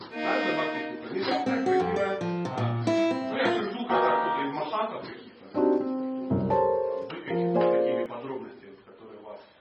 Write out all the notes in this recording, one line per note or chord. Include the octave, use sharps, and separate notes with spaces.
A#3 D#4
F#5
C4
F#4
F2
D5
F3
C3
A#2
E4
C4
F4
A#3 F#4 G4 B4 D#5 G#5 A#5
C4 D4 D#4 F#4 G4
C4
C2 F#2
G4 A4 A#4 C5 C#5 A5
F3 A#4
A#3 F4 G#4 C5 D5 G#5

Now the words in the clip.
Нарда Бхакти Сутра. Не просто красивая а, книга. Ну, я жду, когда кто-то из масатов каких-то ну, там, выкатит вот с такими подробностями, которые вас